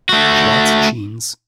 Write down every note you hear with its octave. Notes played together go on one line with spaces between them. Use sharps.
A3 F#4